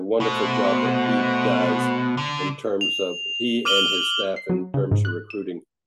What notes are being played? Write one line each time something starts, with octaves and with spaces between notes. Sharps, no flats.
B2 A3 C5 F#5
D3
F7
D6 F6 D#7 F#7 G7
C7
F#3
C#3
G#2
F#6
E7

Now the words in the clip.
wonderful job that he does in terms of he and his staff in terms of recruiting